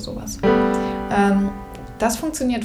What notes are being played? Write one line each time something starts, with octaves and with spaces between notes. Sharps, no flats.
G3 A3 B3